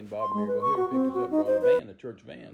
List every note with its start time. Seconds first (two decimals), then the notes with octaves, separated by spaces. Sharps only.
0.20 C6
0.33 G#3
0.47 B4
0.61 C#6
0.76 F#4
0.91 C4
1.14 F#4
1.31 D#4
1.47 C5
1.62 B4